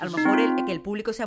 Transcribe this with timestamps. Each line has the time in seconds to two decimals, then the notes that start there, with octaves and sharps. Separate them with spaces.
0.17 D#4
0.25 C4
0.33 F4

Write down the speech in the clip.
lo mejor el, que el público sea